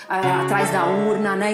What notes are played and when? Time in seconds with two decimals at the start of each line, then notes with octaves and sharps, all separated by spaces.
0.23 C#3 F#4
0.60 D3 D4 A4 E5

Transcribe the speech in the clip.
é, atrás da urna. Né?